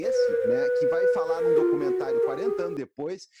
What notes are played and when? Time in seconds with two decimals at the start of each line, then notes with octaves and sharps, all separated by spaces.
0.03 C5
0.14 B4
0.28 A#4
0.40 C5
0.44 B4
1.26 B4
1.35 A#4
1.57 F4
1.79 F#4
2.01 A#4
2.23 G4
2.46 G#4